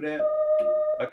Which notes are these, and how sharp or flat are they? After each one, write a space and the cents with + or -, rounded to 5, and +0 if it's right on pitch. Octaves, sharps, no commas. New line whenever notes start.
D#5 -25